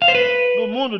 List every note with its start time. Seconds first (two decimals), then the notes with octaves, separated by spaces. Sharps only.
0.02 F5
0.08 C5
0.15 B4